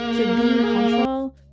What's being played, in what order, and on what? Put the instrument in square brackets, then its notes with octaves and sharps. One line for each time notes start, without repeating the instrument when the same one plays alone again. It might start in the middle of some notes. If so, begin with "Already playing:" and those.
Already playing: [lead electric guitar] A#3 [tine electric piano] G#4
[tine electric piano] A#4
G#4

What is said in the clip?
So being punctual,